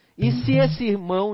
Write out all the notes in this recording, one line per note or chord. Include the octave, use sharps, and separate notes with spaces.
C3
B3
A#2
D#3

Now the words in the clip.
E se esse irmão,